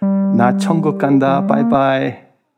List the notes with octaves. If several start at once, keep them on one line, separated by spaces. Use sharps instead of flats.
G3
F3
G3
A3
A#3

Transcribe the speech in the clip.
"Na 천국 간다, bye bye.